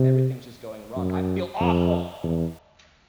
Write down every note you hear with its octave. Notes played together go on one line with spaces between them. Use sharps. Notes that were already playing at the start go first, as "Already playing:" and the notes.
Already playing: C3
F#2
F2
E2